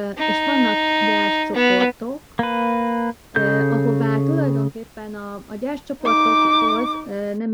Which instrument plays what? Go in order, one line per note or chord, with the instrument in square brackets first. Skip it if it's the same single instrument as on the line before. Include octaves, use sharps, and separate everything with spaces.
[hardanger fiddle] D#4
B3
[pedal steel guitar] A#3 B4
C#3 A4 G6
[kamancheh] D#4 D6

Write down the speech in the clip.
és vannak gyászcsoportok, ahová tulajdonképpen a, a gyászcsoportokhoz, nem